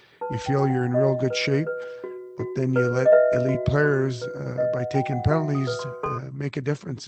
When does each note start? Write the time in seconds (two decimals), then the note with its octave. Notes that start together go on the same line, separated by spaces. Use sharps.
0.21 B4 A5
0.46 G5
0.58 F#4 G5
0.70 F#5
0.94 F#4 D#5
1.30 B4
1.67 B4
2.04 F#4
2.39 F#4
2.76 B4
3.06 D#5
3.12 B4 E5
3.49 F#4
3.85 F#4
4.21 B4
4.58 B4 D#5
4.76 F#5
4.94 F#4 G5
5.13 F#5
5.30 F#4 E5
5.55 D#6
5.67 B4
5.79 C6
6.03 A4 C6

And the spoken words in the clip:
You feel you're in real good shape but then you let elite players uh, by taking penalties uh, make a difference.